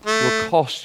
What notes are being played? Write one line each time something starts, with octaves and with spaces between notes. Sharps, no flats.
A3